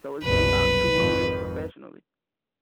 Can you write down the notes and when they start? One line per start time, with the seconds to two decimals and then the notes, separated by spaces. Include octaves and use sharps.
0.23 F#1 C2 B2 B4
0.95 G#1 F2 D#3